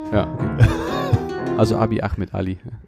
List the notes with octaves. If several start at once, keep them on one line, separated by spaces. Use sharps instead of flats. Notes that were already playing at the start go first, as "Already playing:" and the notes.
Already playing: D#4
E1
D2 C#3 E3
E2 E4
C3 E3 G#3 C4 F#4
E2 G4
F#4
C3 E3 G#3 C4
F4
F1 F4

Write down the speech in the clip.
Ja, okay. Also Abi Ahmed Ali.